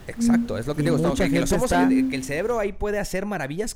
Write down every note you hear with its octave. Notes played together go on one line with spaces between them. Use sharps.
A#3
B3
C#4
C4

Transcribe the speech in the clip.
Exacto, es lo que Y digo. mucha que, que lo gente somos- está- eh, que el cerebro ahí puede hacer maravillas,